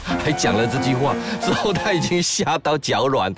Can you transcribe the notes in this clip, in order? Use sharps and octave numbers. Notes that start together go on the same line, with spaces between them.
F2 F5
F#5
A#3
F#5
F2 F#5
A#3
A#3 F5
F3 G#5